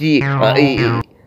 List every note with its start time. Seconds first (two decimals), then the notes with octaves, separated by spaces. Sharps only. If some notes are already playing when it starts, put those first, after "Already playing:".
0.21 C#3
0.37 C3
0.53 C#3
0.77 C3
0.85 A#2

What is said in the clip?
il, euh,